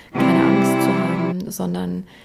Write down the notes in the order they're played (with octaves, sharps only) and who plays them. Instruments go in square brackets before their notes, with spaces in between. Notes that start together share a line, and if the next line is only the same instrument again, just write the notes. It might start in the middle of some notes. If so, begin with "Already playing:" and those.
[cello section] C3 E3 G3 E4